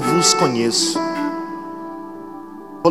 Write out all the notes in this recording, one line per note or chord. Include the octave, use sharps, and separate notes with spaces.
B3 A4
G4
F#4
F#4
F#4
E4
D4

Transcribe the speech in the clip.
vos conheço. Vou